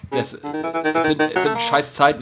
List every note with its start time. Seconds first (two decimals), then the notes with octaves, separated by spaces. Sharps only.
0.12 C#3
0.44 D3
0.53 D#3
0.63 E3
0.74 E3
0.84 D#3
0.94 E3
1.04 D#3
1.19 D#3
1.35 F#3
1.46 A3
1.55 A#3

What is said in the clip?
Das, äh, es sind, es sind scheiß Zeiten.